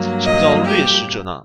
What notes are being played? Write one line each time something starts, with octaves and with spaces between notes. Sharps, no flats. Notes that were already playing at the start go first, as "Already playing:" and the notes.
Already playing: G2 F#3 A#3
D#5
G4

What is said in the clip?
什么叫掠食者呢？